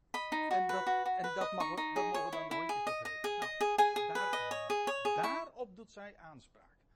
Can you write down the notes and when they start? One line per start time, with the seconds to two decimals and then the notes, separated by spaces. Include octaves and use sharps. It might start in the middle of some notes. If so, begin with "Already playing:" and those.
0.14 D#5 B5
0.32 D#4
0.51 F#4
0.69 B4
0.87 F#4
1.06 F#4
1.24 B4
1.41 D#5
1.60 D#4 C#6
1.77 D#4
1.96 G#4
2.14 C#5
2.33 E4
2.51 E4
2.69 G#4
2.87 D#5
3.05 D#5
3.24 G#4
3.42 D#5
3.61 G#4
3.78 G#4 G#5
3.96 G#4
4.15 B4
4.33 D#5
4.51 C#5
4.70 G#4
4.87 C#5
5.05 G#4
5.23 E4 C#6